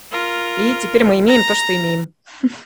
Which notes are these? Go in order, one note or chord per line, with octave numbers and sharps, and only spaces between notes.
F4 A#4
A#5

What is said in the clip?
и теперь мы имеем то, что имеем.